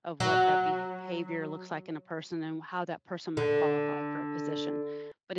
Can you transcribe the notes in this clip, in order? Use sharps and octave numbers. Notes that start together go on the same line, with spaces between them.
F#3
D3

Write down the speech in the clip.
of what that behavior looks like in a person and how that person might qualify for a position. But